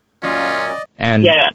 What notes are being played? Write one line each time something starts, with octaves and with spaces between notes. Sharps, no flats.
F#2 A#2 C#4 F4 D5 D#5